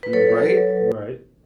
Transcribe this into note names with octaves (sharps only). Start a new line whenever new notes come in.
B4
F#3 A4 C#5
F#3
F#3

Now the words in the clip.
Mhm. right? Right.